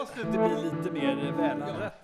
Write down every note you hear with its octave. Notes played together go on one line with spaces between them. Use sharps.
E3 A3
D4
E3
A3 C#4
E3
D4
D4
A2